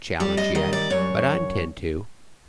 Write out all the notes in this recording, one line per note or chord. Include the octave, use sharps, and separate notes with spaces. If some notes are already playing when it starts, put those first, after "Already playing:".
G3 D5
D#5
D#3 D#5
D5
F#2 C#5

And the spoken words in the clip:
Challenge yet, but I intend to.